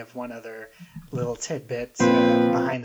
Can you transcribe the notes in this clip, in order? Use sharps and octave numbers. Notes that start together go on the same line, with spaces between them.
A#2 F3 C4 B4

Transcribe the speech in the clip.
of one other little tidbit, uh, behind